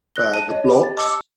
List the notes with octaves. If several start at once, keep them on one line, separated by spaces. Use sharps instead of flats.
F#6 A#6 G7
A5 D#7
C#5 D#5
G4 B5
A6
D#5 A5 D6 E6 C#7